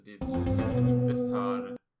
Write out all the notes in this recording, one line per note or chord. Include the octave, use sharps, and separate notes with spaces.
E2 C4
F2
G2 C4
A2
C4
B2 B3